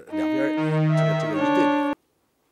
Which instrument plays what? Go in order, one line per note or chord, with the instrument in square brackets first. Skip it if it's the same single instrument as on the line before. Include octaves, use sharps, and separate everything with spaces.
[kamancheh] D#4
[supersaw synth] D#3
[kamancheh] E5
D4 C#5